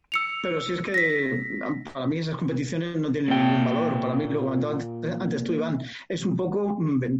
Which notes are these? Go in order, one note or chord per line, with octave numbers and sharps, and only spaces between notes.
E6 C#7 F7
A#6 B6
A#2 G5